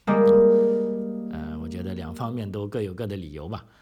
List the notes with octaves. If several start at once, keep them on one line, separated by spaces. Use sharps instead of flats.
G3 G#3 A#3